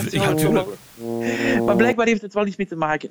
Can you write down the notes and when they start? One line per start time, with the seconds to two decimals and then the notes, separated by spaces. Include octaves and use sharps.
0.22 D#3
1.00 A#2
1.38 A#2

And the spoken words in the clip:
Kies uw- ja, het toch wel- tuurlijk. Maar blijkbaar heeft het wel iets mee te maken.